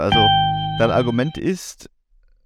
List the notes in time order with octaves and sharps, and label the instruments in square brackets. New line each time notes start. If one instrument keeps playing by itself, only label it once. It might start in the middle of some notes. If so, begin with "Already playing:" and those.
[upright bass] G#1 D#3 [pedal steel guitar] G5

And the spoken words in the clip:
Also, dein Argument ist,